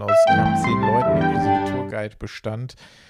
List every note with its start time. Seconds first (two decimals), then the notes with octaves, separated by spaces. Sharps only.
0.08 E5
0.27 G2 E3 A3 C4 G5
0.46 G5
0.64 C2 C3 G3 C6
0.83 A5
1.02 E2 D3 G3 E5
1.21 G5
1.40 G2 G3 D4